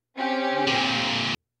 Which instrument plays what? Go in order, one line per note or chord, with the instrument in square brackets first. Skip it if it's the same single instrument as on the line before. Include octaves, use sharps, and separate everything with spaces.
[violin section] C4 C#4 G4
[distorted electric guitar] A#2 D3